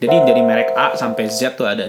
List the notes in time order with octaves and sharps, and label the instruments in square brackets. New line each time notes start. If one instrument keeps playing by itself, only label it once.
[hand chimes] A#4 C5 E5 F#5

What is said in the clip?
Jadi dari merek A sampai Z tuh ada.